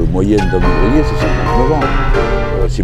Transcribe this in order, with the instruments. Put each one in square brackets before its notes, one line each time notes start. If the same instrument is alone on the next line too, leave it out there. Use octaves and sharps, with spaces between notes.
[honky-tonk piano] G#5 F#6
F1 C4 A4 D#5 C6
A#1 F#3 C#4 D#4 E7
F#4 A#4 C6
F#1 B1 C#4 G4 E6
G3 A#3 D4 F4 G4 A4